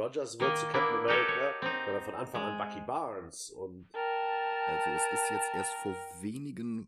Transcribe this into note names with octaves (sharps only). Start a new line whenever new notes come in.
D#3 A#3 D#5
A#3 B3 D4 E4
D#4 F#4 G4 A4 A#4 C#5
C#5
C4 D#4
G#3
A#4 G5 A5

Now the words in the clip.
Rogers wird zu Captain America, sondern von Anfang an Bucky Barnes und Also es ist jetzt erst vor wenigen